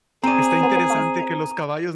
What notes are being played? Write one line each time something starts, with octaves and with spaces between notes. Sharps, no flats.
C4 G#4 D5 A#5 D#7